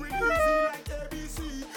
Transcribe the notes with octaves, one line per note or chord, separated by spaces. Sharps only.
G5
A#4
E5
D#5